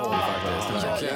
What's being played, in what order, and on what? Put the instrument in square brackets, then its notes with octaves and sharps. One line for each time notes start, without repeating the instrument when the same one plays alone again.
[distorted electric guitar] F3 D#4 [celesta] E5 D#6 [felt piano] G#5